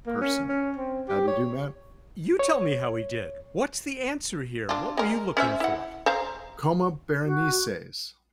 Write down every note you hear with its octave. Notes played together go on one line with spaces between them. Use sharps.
A#3
C#4
C#4
C4
G4
C#5
C#5
D4 F4
G#3 A#4
C#4 C5 E5
E4 F#5
C5 F5 A#5
F#4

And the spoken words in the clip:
person. How'd we do, Matt? You tell me how we did. What's the answer here? What were you looking for? Coma Berenices.